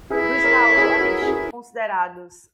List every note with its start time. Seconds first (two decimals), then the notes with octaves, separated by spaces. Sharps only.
0.10 E4 G#4 B4
0.44 A#4 C#5
0.71 C#5
0.77 G#4 B4
0.99 F#4 A#4
1.22 E4 G#4